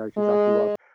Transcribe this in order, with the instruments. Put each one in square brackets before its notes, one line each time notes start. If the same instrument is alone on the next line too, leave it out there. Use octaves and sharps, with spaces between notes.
[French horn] G#3